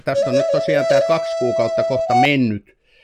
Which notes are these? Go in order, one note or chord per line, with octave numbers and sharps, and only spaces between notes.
C#5
E5
C#5
E5
C#5
E5
C#5
E5
C#5
E5
F#5